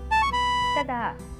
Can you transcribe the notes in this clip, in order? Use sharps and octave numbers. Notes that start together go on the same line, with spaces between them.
A5
C#6
B5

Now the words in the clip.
ただ